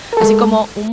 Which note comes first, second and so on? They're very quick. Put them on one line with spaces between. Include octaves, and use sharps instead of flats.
A#4 A4 G#3